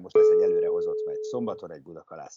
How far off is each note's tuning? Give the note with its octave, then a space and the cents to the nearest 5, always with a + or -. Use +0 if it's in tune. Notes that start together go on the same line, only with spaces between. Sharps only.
A4 -40